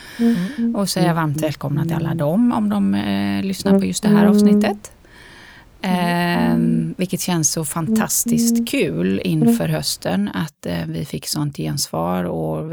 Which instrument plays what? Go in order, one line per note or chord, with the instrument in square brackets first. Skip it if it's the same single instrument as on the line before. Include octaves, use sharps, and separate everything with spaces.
[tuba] A#3
A#3
E3
D#3
E3
G3
G#3
A#3
A3
A#3
A#3